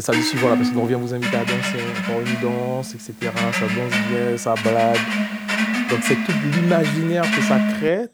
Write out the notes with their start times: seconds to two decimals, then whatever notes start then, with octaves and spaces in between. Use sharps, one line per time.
0.13 D#4
0.37 B3
1.23 G3
1.32 G#3
1.48 G3
1.63 G3
1.79 G3
1.86 F#3
1.94 G3
2.03 G#3
2.26 A3
3.21 F#3
3.37 G3
3.53 F#3
3.69 G3
3.92 G#3
4.56 A3
4.63 G#3
4.79 A3
4.95 A3
5.11 G#3
5.49 G#3
5.57 A3
5.74 B3
5.89 A#3
6.05 A3
6.29 G#3
6.52 G3
6.68 G3
6.84 G#3
7.23 G#3
7.32 A3
7.40 G#3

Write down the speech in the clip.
samedi suivant, la personne revient vous inviter à danser encore une danse, etc. Ça danse bien, ça blague. Donc c'est tout l'imaginaire que ça crée,